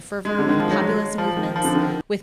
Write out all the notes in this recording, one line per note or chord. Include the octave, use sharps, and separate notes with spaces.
G#3
D3
D#3
F3
F#3
G#3
F3
D#3
F3
D3
D#3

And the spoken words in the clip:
fervor, with populist movements, with